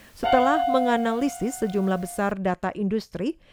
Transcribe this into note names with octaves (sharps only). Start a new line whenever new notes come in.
F5 F#5